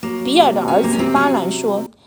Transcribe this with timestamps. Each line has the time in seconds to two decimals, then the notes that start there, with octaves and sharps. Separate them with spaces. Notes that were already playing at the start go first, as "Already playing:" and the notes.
0.03 F#3 A#3
0.19 F#3
0.36 C3
0.51 F#3
0.68 C4 C#4
0.83 C3 A#3
0.93 C#4
0.99 C3 C4
1.15 F#3 C#4